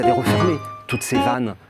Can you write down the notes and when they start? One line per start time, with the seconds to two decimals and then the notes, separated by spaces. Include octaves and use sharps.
0.03 F4
0.26 G#2
0.40 D6
0.90 D#7
1.15 C#4